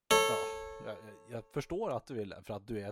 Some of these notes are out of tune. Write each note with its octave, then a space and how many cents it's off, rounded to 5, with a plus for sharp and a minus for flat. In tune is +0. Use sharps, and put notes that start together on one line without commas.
A4 +10 C#5 -20